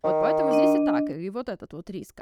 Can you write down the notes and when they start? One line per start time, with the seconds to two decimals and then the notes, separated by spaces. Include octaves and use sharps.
0.04 D#3
0.51 D4 D#5